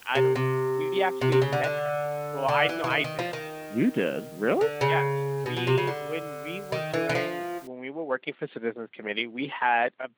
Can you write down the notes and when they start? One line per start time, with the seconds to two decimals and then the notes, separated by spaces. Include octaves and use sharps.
0.15 C3
0.35 C3
1.21 C3
1.32 C3
1.42 C#3
1.53 D3
1.64 D3
2.48 D3
2.69 E3
2.84 E3
2.90 D#3
3.04 D#3
3.19 F3
3.33 D#3
4.61 D3
4.81 C#3
5.46 B2
5.57 B2
5.67 C3
5.78 C#3
5.87 D3
6.72 D#3
6.94 E3
7.09 E3
7.15 F3